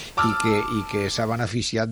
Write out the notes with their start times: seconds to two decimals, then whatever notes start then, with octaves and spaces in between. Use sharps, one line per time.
0.17 A5 D6 E6 F6